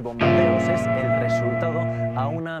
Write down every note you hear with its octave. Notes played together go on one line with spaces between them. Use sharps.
G2 A#2 C#3 F3 E5